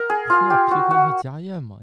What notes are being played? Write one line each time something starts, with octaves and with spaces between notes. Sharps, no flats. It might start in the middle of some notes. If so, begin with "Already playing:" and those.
Already playing: A#4
G#4
F4
G4
F#4
F#4